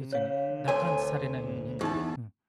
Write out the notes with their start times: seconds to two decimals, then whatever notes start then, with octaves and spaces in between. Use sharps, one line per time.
0.12 C#5 F5
0.68 D2 A#4 C#5 G#5 C6
1.81 E2 D#4 G4 A5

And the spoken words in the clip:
要するに奪還されないよううんうんにうん。